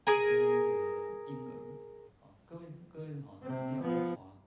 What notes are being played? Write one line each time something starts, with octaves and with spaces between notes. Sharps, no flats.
G#4 A#4 G#5
C3 C4
F3 B3